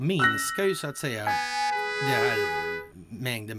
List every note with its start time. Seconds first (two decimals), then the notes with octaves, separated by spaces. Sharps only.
0.19 E6 F#6 A#6
1.27 B3 G#5
1.72 G#4 B4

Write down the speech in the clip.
minskar ju så att säga det här mängden